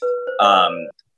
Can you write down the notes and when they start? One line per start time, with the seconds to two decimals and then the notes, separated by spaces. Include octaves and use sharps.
0.02 B4
0.27 C5
0.42 D5
0.51 C#5